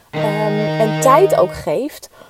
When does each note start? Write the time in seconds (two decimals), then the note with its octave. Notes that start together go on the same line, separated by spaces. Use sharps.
0.12 D#3 D#4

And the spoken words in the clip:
um, en tijd ook geeft